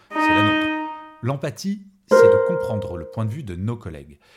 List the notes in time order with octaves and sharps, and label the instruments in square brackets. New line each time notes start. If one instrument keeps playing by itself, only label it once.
[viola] D#4
[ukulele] A#4 C5